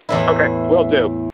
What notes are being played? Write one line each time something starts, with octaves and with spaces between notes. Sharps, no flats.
E2 A2 E4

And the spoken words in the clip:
Okay, will do.